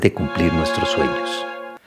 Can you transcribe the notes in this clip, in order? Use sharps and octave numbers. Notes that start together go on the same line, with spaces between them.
A#3 F4 C5 C#5 F5 G#5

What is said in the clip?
de cumplir nuestros sueños.